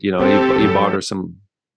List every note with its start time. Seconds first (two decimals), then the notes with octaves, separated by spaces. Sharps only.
0.20 C4 G4 A4
0.60 F#2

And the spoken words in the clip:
You know, he he bought her some.